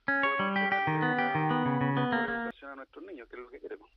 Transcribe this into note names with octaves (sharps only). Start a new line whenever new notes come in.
C#4
C#5
G3
G4
G4
D#3
B3
G4
D#3
B3
C#3
C#3
B3
A#3
A#3